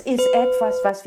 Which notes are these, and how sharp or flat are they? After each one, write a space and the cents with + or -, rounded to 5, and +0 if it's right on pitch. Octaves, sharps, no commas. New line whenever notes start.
B4 +40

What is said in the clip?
ist etwas, was